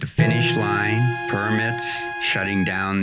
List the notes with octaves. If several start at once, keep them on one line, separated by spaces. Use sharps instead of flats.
B2 D#3 E3 F4 G#5